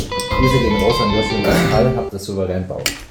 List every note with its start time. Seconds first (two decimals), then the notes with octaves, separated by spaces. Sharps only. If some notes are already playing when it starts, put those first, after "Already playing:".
Already playing: G3
0.12 B4
0.31 F#3 C5
0.39 G3
0.43 C5
0.46 F#3
0.51 G3 B4
0.63 F#3
0.71 E3 A4
0.90 C5
1.10 F#3 A4
1.30 G4
1.49 G3
1.75 A3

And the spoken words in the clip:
Grüße gehen raus an Joshi und Pascal, habt das souverän gebaut.